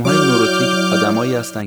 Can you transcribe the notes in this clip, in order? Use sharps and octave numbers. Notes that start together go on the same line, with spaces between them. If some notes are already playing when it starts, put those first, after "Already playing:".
F#3 E4 C#5 D5 D6 F6 G6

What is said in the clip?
های نوروتیک آدمایی هستن